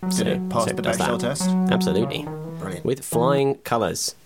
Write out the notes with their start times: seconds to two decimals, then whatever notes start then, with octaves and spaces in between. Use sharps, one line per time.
0.03 F#3
1.40 F#3
2.02 C#3
2.10 D3
2.26 D#3
2.44 E3
2.61 D#3
3.13 E3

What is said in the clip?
Did it pass so the. Bechdel test? Absolutely, Brilliant. with flying colours.